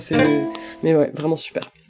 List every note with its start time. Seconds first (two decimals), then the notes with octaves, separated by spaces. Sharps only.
0.13 A#3
0.19 C4
0.25 E4